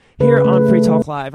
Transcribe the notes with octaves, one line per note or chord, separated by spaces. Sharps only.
C#3 B4
B4
A3
B4
A3